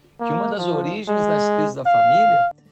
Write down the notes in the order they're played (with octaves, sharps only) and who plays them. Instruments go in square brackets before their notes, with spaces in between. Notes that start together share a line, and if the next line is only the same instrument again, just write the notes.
[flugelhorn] A#3
F3
G#3
F5